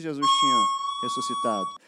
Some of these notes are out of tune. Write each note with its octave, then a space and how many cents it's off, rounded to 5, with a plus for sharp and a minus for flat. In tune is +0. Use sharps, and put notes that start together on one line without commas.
C#6 -25
C#6 +20